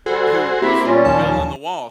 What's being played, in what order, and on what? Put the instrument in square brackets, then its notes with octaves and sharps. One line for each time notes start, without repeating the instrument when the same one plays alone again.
[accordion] G3 [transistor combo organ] F#4 G#4 C5 [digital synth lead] A4
[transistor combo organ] A#3 C4 [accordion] E4 E5 B5 [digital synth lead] G4
[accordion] A#2 G3 C#4 [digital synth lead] F4
[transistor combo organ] D#2 F3 [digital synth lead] A5